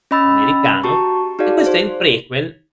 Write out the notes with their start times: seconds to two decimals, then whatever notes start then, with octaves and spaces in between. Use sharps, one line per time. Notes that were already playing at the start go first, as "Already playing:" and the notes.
0.11 C#4 D#5 B5 E6 A6
0.83 F#4 G4 A5 A#5 C#6
1.39 D#4 F#4 G#4 D5 F5
1.66 C5 C6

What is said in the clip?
americano. E questo è il prequel